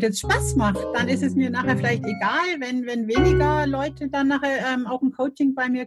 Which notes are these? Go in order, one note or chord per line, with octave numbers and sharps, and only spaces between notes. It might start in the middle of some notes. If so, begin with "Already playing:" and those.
D2 C3 G#4
D#4 A4 B4 C5 D5
G2 F3 F#3
G#2 C3 D#3 G3 C4 D4
F5 C#7
C2 F#4 C#6 F#6 C7